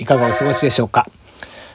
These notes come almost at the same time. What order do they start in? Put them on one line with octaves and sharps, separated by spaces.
F4 F#5 C5 D#5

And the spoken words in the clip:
いかがお過ごしでしょうか